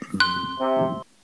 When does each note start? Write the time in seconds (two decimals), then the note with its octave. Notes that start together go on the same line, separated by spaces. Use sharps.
0.20 C6 F#6 G7
0.59 C3